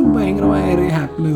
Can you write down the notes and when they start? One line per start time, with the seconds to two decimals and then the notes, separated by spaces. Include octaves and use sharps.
0.04 D2
0.43 D2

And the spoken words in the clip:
ഭയങ്കരമായ ഒരു ഹാപ്പിനെസ്